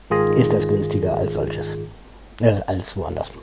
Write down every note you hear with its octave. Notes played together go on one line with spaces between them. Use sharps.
G#2 D#3 F4 G#4 A#6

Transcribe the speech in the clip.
ist das günstiger als solches. Äh, als woanders.